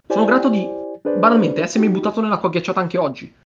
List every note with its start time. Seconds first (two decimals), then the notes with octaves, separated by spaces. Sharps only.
0.10 E4 G4 C5 D5 G#5
1.05 D4 G#4 B4 C5 D5
1.77 D#4 F#4 G4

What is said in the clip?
Sono grato di, banalmente, essermi buttato nell'acqua ghiacciata anche oggi.